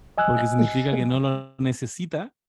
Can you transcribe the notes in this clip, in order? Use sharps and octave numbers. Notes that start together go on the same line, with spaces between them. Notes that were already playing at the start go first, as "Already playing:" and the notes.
D#5 G#5 E6 F#6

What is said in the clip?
porque significa que no lo necesita.